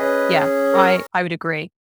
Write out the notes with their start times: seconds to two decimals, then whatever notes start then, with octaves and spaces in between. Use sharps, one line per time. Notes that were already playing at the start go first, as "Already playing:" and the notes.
Already playing: C#4 G#4 B4 D#5
0.73 A#4 C#5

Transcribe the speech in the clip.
Yeah, I I would agree.